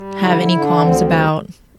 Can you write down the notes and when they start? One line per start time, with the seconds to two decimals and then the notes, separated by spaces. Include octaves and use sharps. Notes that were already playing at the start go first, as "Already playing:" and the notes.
Already playing: G3
0.21 D3 E4
0.41 E4
0.51 D3
0.61 D4
0.81 D2 C4
1.01 C4
1.11 G3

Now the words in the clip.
have any qualms about